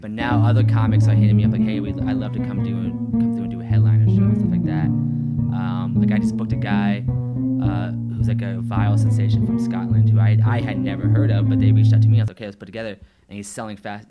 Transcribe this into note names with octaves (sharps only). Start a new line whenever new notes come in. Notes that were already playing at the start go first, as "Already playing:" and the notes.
C#4
A2 D4
C#4
C4
A2 B3
D4
C#4
G#3
G#3
B2 A3
A3
D4
C#4
B2 C4
B3
B3
A#2 A#3
B3
A#2 A#3
A2
F#3
G3
A#2 G#3
F3
D#3
A#2 D3
A#2
A#2 G#3
A#3
A3
B2 C#4
G#3
B2 B3
C4
A#2 D4
A#2
A2 C#4
C4
B3
B2 A#3
A3
A#3
A2
B2 B3
C#4
C4
C#4
A2 D4
D4
C#4
C4
A2